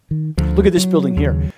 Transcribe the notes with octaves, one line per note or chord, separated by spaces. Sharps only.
D#3
D2 D3 F3
F#3
D#2 C#3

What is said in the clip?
Look at this building here.